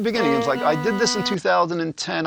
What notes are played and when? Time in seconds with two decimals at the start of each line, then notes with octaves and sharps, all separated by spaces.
0.14 A#3
0.55 B3